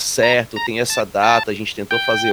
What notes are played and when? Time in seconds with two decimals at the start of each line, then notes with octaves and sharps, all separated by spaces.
0.23 A#5
0.56 A#5
0.90 A5
1.23 A5
1.91 G5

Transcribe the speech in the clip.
certo, tem essa data, a gente tentou fazer